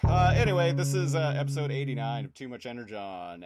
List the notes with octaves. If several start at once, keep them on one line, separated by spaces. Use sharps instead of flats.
D1
C#3